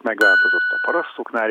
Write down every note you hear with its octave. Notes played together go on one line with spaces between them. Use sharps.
F#6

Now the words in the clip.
megváltozott a parasztoknál